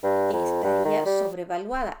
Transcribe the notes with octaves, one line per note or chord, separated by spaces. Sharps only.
G2
F2
G2
D#3
G3